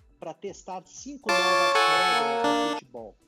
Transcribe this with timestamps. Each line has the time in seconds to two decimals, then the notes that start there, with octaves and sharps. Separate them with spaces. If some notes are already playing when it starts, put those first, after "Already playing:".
1.29 F4 C#5 A5 D6
1.75 A4 F#5 G#5
2.11 A#3
2.44 D4